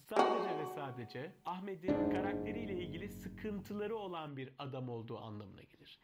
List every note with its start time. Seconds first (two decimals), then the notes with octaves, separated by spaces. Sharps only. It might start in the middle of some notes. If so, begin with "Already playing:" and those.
0.16 G#3 F#4
1.88 F#1 G#2 D4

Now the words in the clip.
Sadece ve sadece Ahmet'in karakteriyle ilgili sıkıntıları olan bir adam olduğu anlamına gelir.